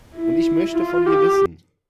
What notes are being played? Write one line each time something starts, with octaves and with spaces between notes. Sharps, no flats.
E4
F4
G4